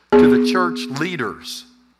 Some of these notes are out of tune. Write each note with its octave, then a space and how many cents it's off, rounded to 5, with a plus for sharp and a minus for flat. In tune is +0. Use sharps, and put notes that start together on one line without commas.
B3 +0 G#4 +0